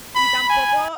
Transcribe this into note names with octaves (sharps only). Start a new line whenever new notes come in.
B5
G#5